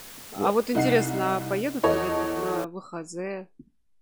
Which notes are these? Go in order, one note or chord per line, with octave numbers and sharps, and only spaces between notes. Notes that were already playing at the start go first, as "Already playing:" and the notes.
C2 D#4 F#5 C7
E2 A4 C#5 D#5